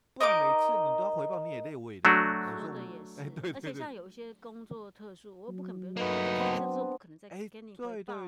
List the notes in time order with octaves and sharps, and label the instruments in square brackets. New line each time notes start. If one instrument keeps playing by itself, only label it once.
[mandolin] D#4 A#4 D#5 D6
[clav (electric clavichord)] F#3 A3 D4 F#4
[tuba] F#3
[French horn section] A3 D#4 B4 [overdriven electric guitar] A#3 F#4
[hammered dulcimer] B3 C4 D4